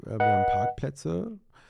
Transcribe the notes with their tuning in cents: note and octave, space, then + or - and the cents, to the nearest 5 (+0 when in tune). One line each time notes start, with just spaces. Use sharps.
B4 -35 D#5 +0 F#5 +0